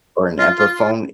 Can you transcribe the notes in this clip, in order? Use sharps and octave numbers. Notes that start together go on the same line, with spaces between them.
F4
F4